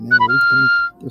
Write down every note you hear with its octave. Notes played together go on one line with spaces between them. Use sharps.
F#6
B5
F6